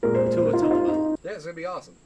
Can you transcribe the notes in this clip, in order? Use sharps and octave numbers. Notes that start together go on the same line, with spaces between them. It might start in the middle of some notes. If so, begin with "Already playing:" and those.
A#2 G#3 A#4
C5
C5
C5
A#4
F4
D#4
F4
D#4